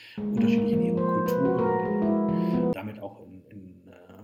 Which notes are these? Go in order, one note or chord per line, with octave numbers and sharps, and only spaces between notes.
G#3
A#3
A#3
F3
C5
B4
F#4
A#4
G#3
E4
F3
B3